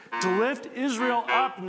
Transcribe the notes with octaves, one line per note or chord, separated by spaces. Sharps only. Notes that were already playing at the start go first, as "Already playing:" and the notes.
A#2
A#2
B2